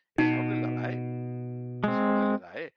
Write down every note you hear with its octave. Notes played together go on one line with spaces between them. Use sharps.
B2 D#4
G#3 C4